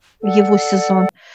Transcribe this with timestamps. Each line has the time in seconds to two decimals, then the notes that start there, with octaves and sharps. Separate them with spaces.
0.20 A4 D5 F#5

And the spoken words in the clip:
в его сезон,